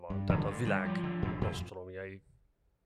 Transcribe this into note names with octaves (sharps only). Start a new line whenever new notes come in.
G2
D3
G2
G3
F3
D3
F2
F2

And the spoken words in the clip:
van. Tehát a világ gasztronómiai